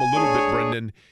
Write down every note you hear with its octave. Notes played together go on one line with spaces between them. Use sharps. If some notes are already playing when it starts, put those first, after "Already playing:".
Already playing: G#5
A3 D4 G#4 C#5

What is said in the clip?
a little bit, Brendan,